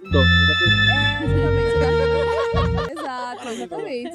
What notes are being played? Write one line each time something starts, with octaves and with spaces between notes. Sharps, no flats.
F2 E6 A6
A1 G#2 G#3
G1 F#2 C#3 A#4
D#2
A#1 E2